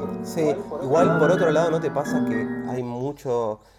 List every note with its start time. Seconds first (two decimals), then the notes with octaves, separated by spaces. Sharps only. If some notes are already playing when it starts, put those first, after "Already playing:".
Already playing: A2 F#3 A#3 D#6
0.95 C#3 E3 A3 E6
1.09 F6
1.23 F#6
1.37 G#6
2.05 B2 G3 A#3 G#6
2.32 A#6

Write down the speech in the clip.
Sí, igual por, otro, lado, ¿no te pasa que hay mucho